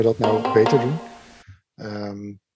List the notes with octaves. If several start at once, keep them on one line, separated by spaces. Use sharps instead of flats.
A#3
C4
A#3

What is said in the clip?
we dat nou beter doen? Um,